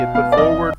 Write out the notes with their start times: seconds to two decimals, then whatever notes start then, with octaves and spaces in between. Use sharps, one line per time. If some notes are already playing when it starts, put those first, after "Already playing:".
Already playing: B2 F5
0.14 B3 F5
0.32 D5
0.37 F2 D#5